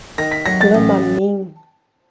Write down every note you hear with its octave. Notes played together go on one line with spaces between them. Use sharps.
D#3 A#6
B6
F#3 A#6
A6
A1